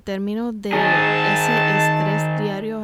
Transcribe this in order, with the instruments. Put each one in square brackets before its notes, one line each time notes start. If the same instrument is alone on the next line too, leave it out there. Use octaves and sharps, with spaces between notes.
[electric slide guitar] D#3 G#4 [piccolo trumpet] A5